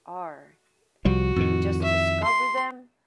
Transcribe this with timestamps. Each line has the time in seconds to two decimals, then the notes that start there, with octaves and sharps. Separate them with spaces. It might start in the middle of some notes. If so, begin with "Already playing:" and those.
1.05 C2 F3 G3 F#4
1.36 F2 A2 D#3
1.82 E5
2.24 C6